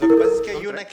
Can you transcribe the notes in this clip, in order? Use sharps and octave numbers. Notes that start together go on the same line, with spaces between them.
E4
A#4
A4
A#4